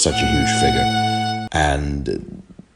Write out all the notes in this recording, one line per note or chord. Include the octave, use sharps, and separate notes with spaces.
A2 F#5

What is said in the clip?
such a huge figure, and